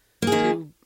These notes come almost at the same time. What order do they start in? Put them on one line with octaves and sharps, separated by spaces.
A#3 G#4 D#3